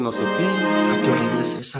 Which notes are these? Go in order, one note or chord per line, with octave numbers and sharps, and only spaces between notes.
G3 A#3 D#4 G#4 C5
F3 G#3 D#4
F3 A#3 D#4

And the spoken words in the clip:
no sé qué. Ah, qué horrible es esa